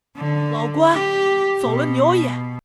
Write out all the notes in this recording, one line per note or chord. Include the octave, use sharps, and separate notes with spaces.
D3
G4
B2